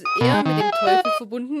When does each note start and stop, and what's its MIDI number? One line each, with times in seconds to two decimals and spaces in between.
0.05 0.18 87
0.21 0.33 47
0.34 0.41 56
0.46 0.60 51
0.61 0.70 68
0.73 0.86 76
0.87 1.01 66
1.05 1.18 75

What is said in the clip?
er mit dem Teufel verbunden